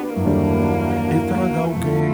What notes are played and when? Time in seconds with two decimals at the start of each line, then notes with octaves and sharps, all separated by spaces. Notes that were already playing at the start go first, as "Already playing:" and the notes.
0.25 D#2 D3 G3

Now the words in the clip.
e traga alguém